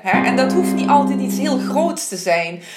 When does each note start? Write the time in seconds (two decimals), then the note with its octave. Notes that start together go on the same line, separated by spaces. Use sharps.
0.13 G3 C4 F4 G#4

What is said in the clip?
Hè? En dat hoeft niet altijd iets heel groots te zijn.